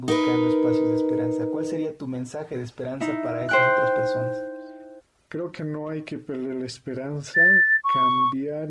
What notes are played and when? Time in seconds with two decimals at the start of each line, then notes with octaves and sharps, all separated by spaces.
0.08 D#4 A#4 B4
3.00 D#4 E4
3.49 C5 G5 F#6
7.34 A6
7.84 C#6